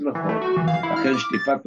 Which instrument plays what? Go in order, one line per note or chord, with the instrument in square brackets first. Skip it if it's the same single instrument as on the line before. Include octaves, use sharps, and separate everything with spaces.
[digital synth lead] E3
A3
F#4
E3
F5
E4
F6
D6
A6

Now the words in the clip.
לחול. לכן שטיפת